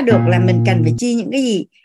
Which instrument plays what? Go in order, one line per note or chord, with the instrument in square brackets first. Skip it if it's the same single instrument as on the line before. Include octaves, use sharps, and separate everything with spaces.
[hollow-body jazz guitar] A#2